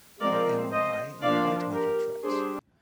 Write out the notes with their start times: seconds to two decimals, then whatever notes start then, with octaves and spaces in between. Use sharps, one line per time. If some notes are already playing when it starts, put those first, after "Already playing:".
0.20 F3 G#3 C4 A#4 D5
0.71 C5 D#5
1.22 F3 A#3 D4 D5 F5
1.72 G4 A#4
2.23 G3 D4 G#4 C5